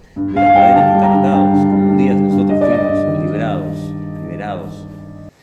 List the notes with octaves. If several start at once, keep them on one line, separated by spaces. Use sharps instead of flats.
G2
G2 F5
F5
G3 G5
D3 A5
G3
A#5
D3
G2 G5
D3
G3
D3
D3
G2
G2 D#5
D5
G2 D#5
G2
D#3